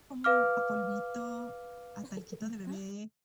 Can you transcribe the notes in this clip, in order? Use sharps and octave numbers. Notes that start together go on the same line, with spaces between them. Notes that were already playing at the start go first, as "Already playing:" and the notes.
B4 F5 D6 F6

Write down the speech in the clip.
Como a polvito, a talquito de bebé.